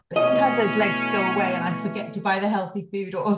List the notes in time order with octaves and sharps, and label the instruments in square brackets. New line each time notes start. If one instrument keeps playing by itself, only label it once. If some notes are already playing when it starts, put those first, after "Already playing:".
[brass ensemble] B2 E3 A3 [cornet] C#4 [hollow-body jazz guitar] D#5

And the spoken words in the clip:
But sometimes those legs go away and I forget to buy the healthy food or